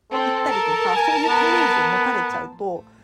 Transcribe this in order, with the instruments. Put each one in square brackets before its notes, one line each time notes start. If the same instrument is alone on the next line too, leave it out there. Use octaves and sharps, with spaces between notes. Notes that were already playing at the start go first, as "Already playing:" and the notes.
[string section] C4 [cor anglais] A4
[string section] A#4 A5
[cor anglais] G#5
B3